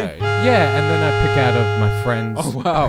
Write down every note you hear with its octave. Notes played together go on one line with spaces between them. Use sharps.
G#2 G#4 F5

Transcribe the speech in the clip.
Okay, Yeah. and then I pick out of my friends Oh, wow.